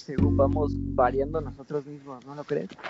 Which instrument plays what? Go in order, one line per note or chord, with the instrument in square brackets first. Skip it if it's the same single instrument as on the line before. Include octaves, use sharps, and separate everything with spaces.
[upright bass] F#1 F4